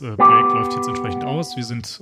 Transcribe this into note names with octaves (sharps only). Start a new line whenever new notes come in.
B3 G4